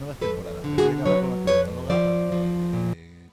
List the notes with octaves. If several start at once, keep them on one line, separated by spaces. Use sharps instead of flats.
F2 A4 B4
D3
F#4 G#4
F#3 B4 C#5
F2 B4 C#5
F3 C5 D5
F3
A#2